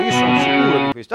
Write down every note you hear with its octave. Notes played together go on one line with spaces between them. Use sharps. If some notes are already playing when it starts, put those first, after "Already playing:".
Already playing: F#4
B2
B2
C#3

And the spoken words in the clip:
Io sono sicuro di questo.